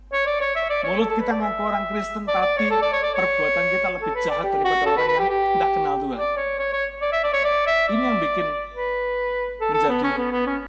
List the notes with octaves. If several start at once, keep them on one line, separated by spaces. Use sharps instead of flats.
C#5
D5
C#5
E5
D5
C#5
A4
A4
B4
D5
E5
D5
D5
C#5
A4
D5
C#5
D5
C#5
A4
B4
D5
G4
F#4
A4
B4
B4
G4
G4
D5
C#5
C#5
C#5
D5
E5
D5
C#5
D5
E5
D5
B4
A4
A4
B3
C#4
B3
B3
C#4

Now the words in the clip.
Mulut kita ngaku orang Kristen, tapi perbuatan kita lebih jahat daripada orang yang tidak kenal Tuhan. Ini yang bikin menjadi